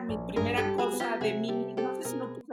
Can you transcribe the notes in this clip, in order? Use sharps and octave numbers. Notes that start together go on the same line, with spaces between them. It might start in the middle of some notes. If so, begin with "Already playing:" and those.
Already playing: F#3
A#1
G2 G#4 A#4
G4 A4
G3
F#4 G#4
B3
F4 G4
C3 F#4 G#4
G3 G4 A4
C4 G4 A4
B2 G#4 A#4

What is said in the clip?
mi primera cosa de mí. No sé si no puse